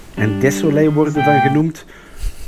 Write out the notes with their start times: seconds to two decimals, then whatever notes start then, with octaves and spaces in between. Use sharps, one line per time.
0.17 G3 D4
0.84 D#3
1.16 A#2 A3 G5